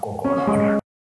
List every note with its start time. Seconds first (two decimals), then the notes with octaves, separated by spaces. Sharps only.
0.25 C#4
0.47 G#3